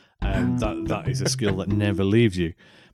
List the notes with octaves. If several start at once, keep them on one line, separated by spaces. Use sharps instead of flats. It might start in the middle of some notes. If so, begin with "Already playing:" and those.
A1
B2
E4
E3
C3
E3
E4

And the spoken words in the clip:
Um, that that is a skill that never leaves you.